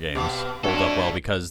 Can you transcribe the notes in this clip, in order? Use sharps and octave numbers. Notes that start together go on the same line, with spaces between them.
B2 C4 G4 D5 F5
F2 D4 E4 F#4 A4 C#5 D5